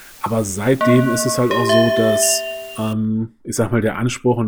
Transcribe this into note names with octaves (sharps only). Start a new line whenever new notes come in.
A#3
G4
E5
F7